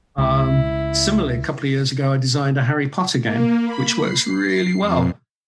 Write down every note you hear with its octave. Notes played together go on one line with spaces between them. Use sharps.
C#2 E4
A#3
B5
C7
C7
F2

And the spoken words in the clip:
Um, similarly, a couple of years ago, I designed a Harry Potter game, which works really well,